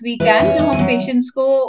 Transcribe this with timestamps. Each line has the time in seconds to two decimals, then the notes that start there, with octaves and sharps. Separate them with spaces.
0.20 E4 B4
0.40 C#4
0.45 C#5
0.59 C#4
0.72 G#5
0.79 F#3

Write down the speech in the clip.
we can जो हम patients को